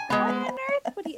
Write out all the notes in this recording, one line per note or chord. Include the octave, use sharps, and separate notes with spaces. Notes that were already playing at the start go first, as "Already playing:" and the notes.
Already playing: G#5
G#3 B3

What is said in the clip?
Why on earth would he?